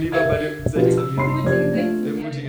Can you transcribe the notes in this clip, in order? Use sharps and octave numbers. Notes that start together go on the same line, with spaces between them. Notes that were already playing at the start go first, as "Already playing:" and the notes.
A#4 E5 F5 G#6
B2 F3 D4 F4 G4 B4
E6
G1 B5 C6 C7
F#1 F3 G4 C5 D5 G#6
A3 D4 F4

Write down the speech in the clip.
lieber bei dem 16-Jährigen. Mutigen Der 16 mutige